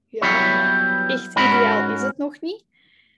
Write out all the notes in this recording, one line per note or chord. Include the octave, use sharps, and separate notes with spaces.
F#3 G3 B3 E4 B4 C#5
G#2 C#4 F#4 A#4 B5